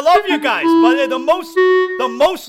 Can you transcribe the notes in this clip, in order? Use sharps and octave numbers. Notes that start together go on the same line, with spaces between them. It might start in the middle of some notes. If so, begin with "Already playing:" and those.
G#4
D4
E4
F#4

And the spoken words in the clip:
love you guys, but uh, the most the most